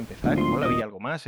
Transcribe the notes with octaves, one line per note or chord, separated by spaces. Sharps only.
D1 D2 G#2 F3 B3 D4
F4 C6
D#1 A#2 D#5 D#6